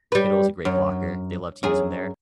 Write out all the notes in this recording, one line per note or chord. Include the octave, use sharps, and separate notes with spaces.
G3 B4
F#2
F#2 G#4